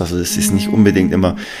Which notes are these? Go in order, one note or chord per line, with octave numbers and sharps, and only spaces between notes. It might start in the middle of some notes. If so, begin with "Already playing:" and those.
G#3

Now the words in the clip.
Also es ist nicht unbedingt immer